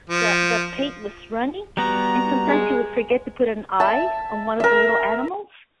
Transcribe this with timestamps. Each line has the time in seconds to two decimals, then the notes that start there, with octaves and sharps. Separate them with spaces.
0.10 F3
1.77 G3 B3 F#4 A#5
2.48 G#3
3.80 E5 A5
4.60 A#4 E5